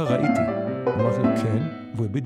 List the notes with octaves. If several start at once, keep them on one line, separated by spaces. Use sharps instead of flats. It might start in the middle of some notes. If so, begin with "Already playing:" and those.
D5
A2 E5
F5
A2
E5
G3 D5
C3
B2 B4
C5
G3
A2 E5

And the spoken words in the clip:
ראיתי. ואמרתי לו, כן, והוא הביט